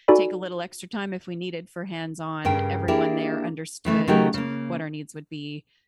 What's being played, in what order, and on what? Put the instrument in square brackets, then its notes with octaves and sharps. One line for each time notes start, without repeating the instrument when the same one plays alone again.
[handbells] D#4 F#4 A4 D5 G#5 B5
[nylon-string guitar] G2 C#3 A#4 G5
A#3 D4 E4 G4 G#4 A#4
C#3 E3 A3
C#3 F#3 A3 D#4 G4 A#4
C#3 A#3